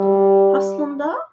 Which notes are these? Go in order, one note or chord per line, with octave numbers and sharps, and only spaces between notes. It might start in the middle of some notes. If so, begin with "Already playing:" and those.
Already playing: G3